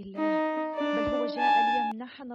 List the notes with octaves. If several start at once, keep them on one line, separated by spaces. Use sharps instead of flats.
D#4
D4 D5
G#5 A5